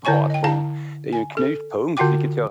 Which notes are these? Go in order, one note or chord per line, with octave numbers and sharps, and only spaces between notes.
D3 E4 C#5 G#5 C#6
D#5 G5
D3 E4 F5 A5 A#5
G#5
A4
D3 F4 F#4 F#5 G5 D6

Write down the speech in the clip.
bra att bo. Det är ju en knutpunkt vilket gör